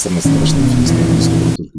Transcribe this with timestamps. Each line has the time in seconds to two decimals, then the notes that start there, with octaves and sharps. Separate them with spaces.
0.24 G#2 D#3 C#4
0.57 B1 B2
0.85 D#1 A#1 F2 E3